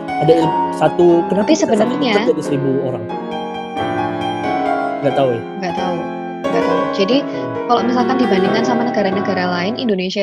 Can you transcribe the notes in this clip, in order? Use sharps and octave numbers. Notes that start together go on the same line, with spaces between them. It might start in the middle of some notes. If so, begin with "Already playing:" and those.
Already playing: E3 G#3 C#4
F#5
F3 G#3 C#4 A#5
G#5
G#5
E3 G3 C4 A5
A5
D3 F#3 B3
F3 G#3 C4
F#3 A#3 D#4 G#5
G5
G5
A2 F3 A3 D4 G5
G#5
G5
D#3 G#3 C#4 E4 F#5
F5
F#5
F3 G#3 C4 G5
G#5
F3 A3 C4 G5
D#3 G#3 C#4 C#5
A#4
B4
C5
C#5
E3 G#3 C#4 E4
B4
A#4
A#2 G3 A#3 G4
F#4
G4
F#4
C3 E3 A3 C4 D#4 G4
A2 E3 G#3 C#4 E4 F#4